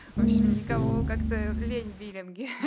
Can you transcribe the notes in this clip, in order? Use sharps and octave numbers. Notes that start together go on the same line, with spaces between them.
C#2 G#2 A#3
G#1 A2 C3
G1 D2